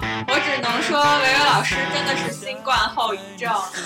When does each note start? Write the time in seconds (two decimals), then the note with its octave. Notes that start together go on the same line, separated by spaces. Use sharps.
0.03 A2
0.29 C#4 G4
0.64 A3 A#3
1.05 D3 C5
1.72 E3 F#3